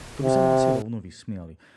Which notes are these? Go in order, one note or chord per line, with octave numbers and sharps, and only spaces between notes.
C3